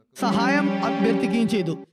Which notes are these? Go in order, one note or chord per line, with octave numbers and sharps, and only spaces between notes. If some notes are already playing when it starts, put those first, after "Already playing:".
F3 G3 C#4 G4